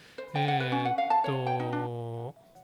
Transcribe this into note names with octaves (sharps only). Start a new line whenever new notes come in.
C5
G5
F#5
B4
C#4
F#5
F5
A5
C#5
G5
D#4
D4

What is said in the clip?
えーっと